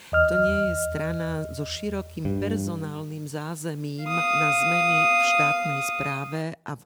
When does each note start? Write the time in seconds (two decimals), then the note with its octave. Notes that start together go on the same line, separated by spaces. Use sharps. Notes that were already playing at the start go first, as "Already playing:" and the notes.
0.12 E2 D#5 F6
2.25 G2
4.04 F5 D#6